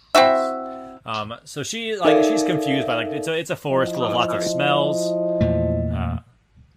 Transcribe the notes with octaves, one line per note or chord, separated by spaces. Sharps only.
C4 E4 F#4 E5
D#4 A4 A#4 D5 E5 F5
F3 E4 D#5
E2 A#2 A3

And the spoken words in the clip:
Nice. Um, so she like she's confused by like it's a it's a forest full of Oh, lots of smells. Uh,